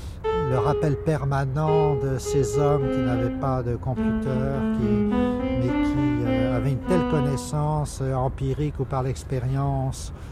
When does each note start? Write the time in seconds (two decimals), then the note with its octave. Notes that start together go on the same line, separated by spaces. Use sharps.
0.24 A4
0.52 G#4
1.67 G#4
2.25 G#4
2.53 G#4
2.82 C4
3.96 A3
4.25 A3
4.53 A3
4.82 G#3
5.11 B3
5.39 C4
5.68 D4
5.97 D4
6.25 C4
6.84 B3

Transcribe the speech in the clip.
le rappel permanent de ces hommes qui n'avaient pas de computer, mais qui avaient une telle connaissance empirique ou par l'expérience